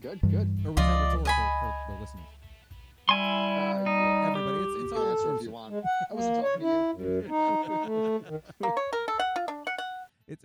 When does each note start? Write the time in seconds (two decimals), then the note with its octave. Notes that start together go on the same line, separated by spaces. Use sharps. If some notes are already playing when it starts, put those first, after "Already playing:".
0.23 G2 E3
0.77 C#2 F3 F4 D5 D#5
1.25 D#5 G#5 B5
3.09 G3 E4 G#5 C6
3.86 D#4
4.35 G4
4.95 A4
5.69 G#3
5.85 F#5
6.12 A#3
6.42 C#5
6.61 E4
6.93 F#2
7.29 D#4
7.65 D#4
7.83 A3
8.27 D#3
8.63 A#3
8.77 C#5
8.93 A#4
9.08 A4
9.19 F#5
9.36 F4
9.48 D4
9.67 F#5
9.78 F#5